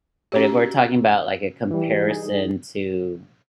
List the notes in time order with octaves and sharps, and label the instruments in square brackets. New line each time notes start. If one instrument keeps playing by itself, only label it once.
[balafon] C#4 F#4 G4
[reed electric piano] E3 G3
D#4 G#4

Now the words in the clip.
But if we're talking about like a comparison to